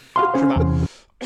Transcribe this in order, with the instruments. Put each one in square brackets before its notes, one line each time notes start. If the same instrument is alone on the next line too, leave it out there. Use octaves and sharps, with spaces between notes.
[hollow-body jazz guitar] F#4 F5 C6
C#4 G#4 C5
[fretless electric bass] E2 C3